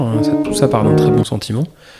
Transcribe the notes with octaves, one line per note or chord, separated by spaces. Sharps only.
D3 D#4
G1 G#3
D2 D#3 F#4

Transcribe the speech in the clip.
Hein. tout ça part d'un très bon sentiment.